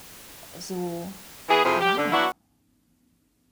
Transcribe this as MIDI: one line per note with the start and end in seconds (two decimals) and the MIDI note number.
1.49 1.63 52
1.49 1.63 59
1.49 1.63 64
1.49 1.63 68
1.65 1.80 41
1.65 1.80 48
1.65 1.80 64
1.65 1.80 65
1.65 1.80 68
1.65 1.80 72
1.81 1.95 67
1.97 2.08 50
2.12 2.26 54
2.12 2.26 59
2.12 2.26 62
2.12 2.26 64
2.12 2.26 66